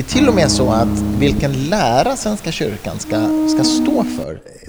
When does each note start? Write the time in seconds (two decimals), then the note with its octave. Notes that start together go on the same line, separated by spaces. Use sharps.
0.12 D2 G#2
3.03 D#4
3.64 B3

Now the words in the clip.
är till och med så att vilken lära Svenska kyrkan ska, ska stå för